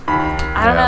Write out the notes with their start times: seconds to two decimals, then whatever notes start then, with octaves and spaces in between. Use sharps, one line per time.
0.08 D#2 B5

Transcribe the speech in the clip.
I don't Yeah.